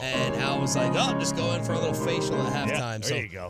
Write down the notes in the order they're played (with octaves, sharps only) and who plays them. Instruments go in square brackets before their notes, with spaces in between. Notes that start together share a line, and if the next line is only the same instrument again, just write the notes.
[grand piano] C3 D#3 G#3 C#5
C#3 F3 G#3
C#3 F3 G#3 D#5
C#3 G#3 C#5
A#2 G#3
C3 D#3 G#3 C#5
C3 D#3 G3 C5
C#3 G#3 C5
G#3